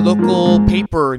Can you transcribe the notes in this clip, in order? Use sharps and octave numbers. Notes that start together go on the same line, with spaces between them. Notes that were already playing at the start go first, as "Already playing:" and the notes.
Already playing: G#2
F3 A#3
G#2